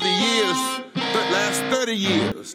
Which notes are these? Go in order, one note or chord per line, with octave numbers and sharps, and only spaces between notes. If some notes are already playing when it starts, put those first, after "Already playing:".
G#4
C4 C5
C4 A#4
G#2 G3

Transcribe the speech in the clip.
the years, th- last 30 years,